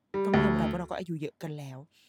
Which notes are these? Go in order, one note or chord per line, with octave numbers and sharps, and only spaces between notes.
G3
D2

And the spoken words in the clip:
ต้องยอมรับว่าเราก็อายุเยอะกันแล้ว